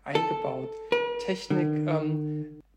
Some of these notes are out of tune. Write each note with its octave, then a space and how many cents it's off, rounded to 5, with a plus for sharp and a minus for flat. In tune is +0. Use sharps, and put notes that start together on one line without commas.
A4 +0
B4 -45
D#3 -45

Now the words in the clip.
eingebaut. Technik ähm,